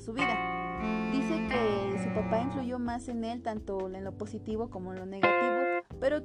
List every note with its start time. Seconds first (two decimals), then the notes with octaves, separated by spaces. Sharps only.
0.19 F3 F#4
0.81 A3
1.51 A#2 C4
1.88 F#3
5.23 F4 C5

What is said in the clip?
su vida. Dice que su papá influyó más en él tanto en lo positivo como en lo negativo, pero